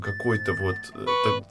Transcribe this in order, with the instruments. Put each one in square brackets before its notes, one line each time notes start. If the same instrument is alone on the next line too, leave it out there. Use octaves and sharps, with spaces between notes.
[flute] A6
[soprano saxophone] B4 [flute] C#6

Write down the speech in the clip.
какой-то вот, э, так,